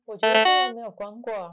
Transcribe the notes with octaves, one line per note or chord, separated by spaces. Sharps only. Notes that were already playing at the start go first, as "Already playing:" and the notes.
A3
A3
F#4